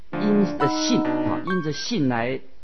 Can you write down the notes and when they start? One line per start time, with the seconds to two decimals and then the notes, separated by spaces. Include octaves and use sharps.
0.13 D2 F3 D4
0.60 D#4 F#5 B5 E6
1.05 B2 D4
1.47 C#6 G6